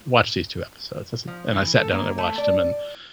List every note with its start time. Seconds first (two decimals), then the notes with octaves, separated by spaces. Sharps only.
1.27 F3
1.52 E3
1.76 A4
1.91 A#3
2.18 A3
2.38 D5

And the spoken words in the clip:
watch these two episodes. I said, and I sat down and I watched them. And